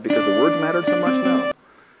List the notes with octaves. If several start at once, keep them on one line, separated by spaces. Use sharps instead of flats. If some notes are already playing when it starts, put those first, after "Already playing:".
D4 D5
D4 D5
C4
C4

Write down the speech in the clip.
Because the words mattered so much? No